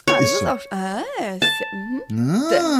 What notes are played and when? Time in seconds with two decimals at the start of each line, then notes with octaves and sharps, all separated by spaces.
0.08 C#5
1.42 A5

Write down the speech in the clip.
Ah, das ist, so. auch. Ah, sehr, mhm.